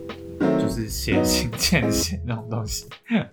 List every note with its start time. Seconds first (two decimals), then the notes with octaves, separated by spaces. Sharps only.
0.40 D#3 F#3 A3 C4
1.12 F#3 B3 D#4
1.82 E3 G#3 C4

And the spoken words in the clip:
就是血腥见血那种东西，